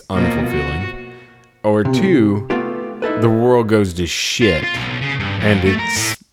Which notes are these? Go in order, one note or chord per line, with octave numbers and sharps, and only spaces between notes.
B2 F3 A#3
F#4
C3
A3 B3 F4 G4
D#4 E4 A4 B4
F4
F4
B1
C#3
G2
F2
A3
A#4
A2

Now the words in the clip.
unfulfilling. Or two, the world goes to shit and it's